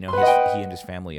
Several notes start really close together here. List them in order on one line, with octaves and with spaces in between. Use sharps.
C6 B4 F#5 D#5 G5